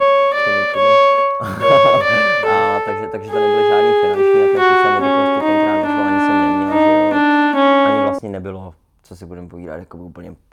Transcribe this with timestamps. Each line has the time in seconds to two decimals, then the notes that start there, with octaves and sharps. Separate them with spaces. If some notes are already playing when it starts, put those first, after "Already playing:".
Already playing: C#5
0.34 D5
0.75 C#5
1.62 C#5
2.03 D5
2.45 A4
3.30 G#4
4.16 G4
4.59 F#4
5.01 C#4
5.42 D#4
5.86 D4
6.70 D#4
7.13 D4
7.55 C#4